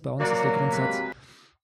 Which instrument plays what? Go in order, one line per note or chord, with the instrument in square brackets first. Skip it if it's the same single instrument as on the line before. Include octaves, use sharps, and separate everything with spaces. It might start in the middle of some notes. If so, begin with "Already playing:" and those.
[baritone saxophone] F#3 [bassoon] A#3 [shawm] F#4 [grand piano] A#4 D5 A#5
[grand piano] C3 G#3 [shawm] B4